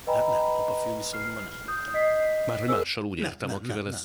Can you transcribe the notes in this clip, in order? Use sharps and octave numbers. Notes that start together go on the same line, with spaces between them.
B4 D#5 G5 G#5 A#5 B5
F6 C7
D#6 G6
D#5 B6 C7
G#4 A#4 C5 G#5 E6